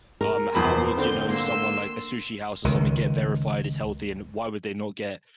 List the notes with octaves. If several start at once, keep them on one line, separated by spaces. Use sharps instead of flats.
A#4
E2 F3 C5 B5
D3 C4 G6
A#3 C6 E6
C#2 D#3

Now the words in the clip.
Um, how would you know someone like a sushi house or something get verified as healthy, and why would they not get?